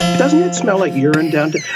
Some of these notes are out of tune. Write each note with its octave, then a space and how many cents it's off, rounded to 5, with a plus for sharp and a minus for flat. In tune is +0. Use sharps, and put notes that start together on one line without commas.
F3 +0 E4 +40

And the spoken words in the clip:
Doesn't it smell like urine downtown?